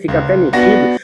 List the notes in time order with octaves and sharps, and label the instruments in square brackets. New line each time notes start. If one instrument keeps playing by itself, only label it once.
[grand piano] C#2
B3 D4 F#4 A#6